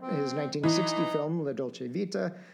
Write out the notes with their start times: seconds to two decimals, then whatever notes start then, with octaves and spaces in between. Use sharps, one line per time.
0.02 C4
0.63 E3 D#4